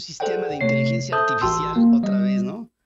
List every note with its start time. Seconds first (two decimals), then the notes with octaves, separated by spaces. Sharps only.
0.20 G#4 A4 C5 D5 F#5 G5
0.61 C3 A3 C#5 C7
1.12 A4 C5 E5 A5 D#6 G6
1.41 A1 F#4 G5 A5 C6 E6
1.76 A#3
2.03 G3 D#5